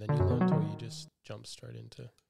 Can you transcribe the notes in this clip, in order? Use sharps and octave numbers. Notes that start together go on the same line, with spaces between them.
D3
F#2
B2
F#3
D#3